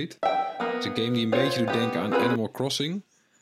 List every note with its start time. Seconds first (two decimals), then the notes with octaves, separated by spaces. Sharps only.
0.23 E5 G5
0.60 A#3 B3
1.32 F4 C5 C#5
1.68 B3 G4
2.12 C4 F4 G#4 A#4 B4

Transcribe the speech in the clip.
Het is een game die een beetje doet denken aan Animal Crossing.